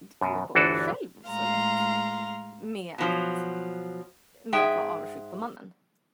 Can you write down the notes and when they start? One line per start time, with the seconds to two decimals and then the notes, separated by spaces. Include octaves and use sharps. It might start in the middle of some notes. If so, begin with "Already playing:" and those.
0.21 F#2 B2
0.55 G1 D2 E3 D4 F#4 A4
1.28 A2 G#3 F5 A#5 C6
2.98 B2 F3 F#3
4.53 G#2 G#4 E5 G5